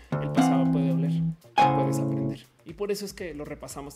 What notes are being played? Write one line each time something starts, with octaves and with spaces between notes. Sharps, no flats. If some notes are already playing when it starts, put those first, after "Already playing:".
D2
E3 C4 F5 F#5
A2 C#3 A3 C5 F#5 G#5